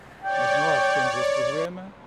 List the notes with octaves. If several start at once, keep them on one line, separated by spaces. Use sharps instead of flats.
C#5 D5 G5